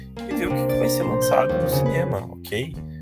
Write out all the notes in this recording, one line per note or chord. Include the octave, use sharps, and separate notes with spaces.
A#3
D4
C3
D5
A#5
C5
G6
D#2
C#3
B4